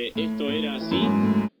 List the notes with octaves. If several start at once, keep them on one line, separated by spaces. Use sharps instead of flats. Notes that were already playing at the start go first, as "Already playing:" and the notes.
A2
A2
E3
F#2
G#2
A2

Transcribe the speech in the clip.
esto era así,